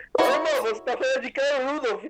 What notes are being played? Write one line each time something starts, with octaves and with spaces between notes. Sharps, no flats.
D#4 E4 F#4 A#4 C#5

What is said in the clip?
Ô, irmão, você tá falando de Kyle Rudolph.